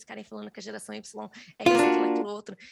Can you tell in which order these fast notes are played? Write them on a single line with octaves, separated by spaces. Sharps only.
F4 B3 A#3 D4 F#4